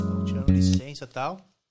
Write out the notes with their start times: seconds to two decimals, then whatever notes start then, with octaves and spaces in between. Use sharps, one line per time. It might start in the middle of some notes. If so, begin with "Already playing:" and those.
Already playing: F#2 E3 G#3
0.48 F#2